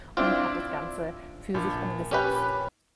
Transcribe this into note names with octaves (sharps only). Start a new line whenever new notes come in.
C4 D4 E4 F4
A#1
C#4 G4 B4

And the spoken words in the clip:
und hat das Ganze für sich umgesetzt.